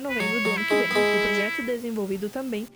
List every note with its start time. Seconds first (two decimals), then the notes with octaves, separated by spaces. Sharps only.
0.09 B4
0.20 F#3 C#5
0.45 F#3
0.57 E4
0.71 G#3
0.91 B3
0.96 G#3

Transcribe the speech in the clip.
novembro do ano que vem. O projeto é desenvolvido também